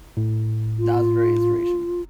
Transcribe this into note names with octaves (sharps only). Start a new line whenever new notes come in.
A2
F4